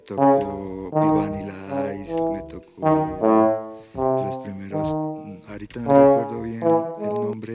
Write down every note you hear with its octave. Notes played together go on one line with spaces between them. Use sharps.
C#3
D#3
C#3
E3
D#3
A2
C3
D#3
C#3
E3
G#3